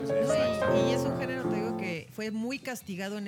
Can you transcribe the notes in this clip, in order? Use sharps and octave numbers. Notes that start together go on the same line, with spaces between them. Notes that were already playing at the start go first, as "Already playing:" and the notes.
Already playing: C#3 A3
C#5
F1 D#5
C5
F2 C3 F3 A3 C#5
A#1
A2 F3